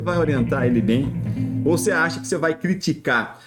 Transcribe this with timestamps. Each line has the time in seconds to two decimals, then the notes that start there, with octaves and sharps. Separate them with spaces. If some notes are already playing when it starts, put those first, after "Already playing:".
Already playing: A2
0.13 A#1 E3
0.25 D#3
0.35 A#1 D3
0.47 D#3
0.57 A2 F3
0.80 A2
1.03 A#1 E3
1.14 E3
1.25 A2 G#3
1.36 C4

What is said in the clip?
vai orientar ele bem? Ou você acha que você vai criticar?